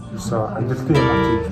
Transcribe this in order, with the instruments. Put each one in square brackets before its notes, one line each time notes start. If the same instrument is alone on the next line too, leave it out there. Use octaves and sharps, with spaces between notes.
[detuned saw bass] C3
[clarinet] E4 [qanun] A4 A#4 D5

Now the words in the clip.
Юусо амьдралтын юм очиж